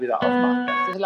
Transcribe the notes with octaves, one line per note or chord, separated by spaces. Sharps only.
B3
C#5